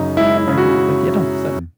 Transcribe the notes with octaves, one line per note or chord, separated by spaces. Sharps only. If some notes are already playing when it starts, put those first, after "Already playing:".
Already playing: F#2 C#3 D#4
G#3 E4
E4
C#3
F#4